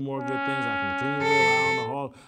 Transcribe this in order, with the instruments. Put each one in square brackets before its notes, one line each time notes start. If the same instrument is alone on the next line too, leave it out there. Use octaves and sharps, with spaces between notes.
[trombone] C#4
[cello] A4